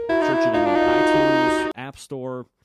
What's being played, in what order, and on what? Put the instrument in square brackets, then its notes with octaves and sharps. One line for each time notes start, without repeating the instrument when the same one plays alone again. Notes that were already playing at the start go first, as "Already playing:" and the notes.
Already playing: [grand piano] A#4
[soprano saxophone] E4 [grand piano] F#4
[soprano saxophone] D#4
E4
[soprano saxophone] D#4 [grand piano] F4
[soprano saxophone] D4
D#4
[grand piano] F#4
G4
F#4